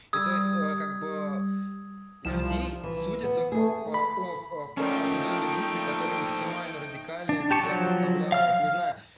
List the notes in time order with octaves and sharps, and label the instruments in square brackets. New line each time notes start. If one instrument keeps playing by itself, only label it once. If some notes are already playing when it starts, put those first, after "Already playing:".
[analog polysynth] G3 [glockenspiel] D#6 E6 G#6
[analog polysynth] C2 F3 [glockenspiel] E7
[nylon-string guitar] E3
B3
[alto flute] A3 [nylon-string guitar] G#4
[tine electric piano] B5
[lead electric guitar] A#2 F3 [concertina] A3 [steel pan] C#4 A#4 [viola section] D#4 G5
[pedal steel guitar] D4
G4 A5 C#6
F3 F#3
F5 F6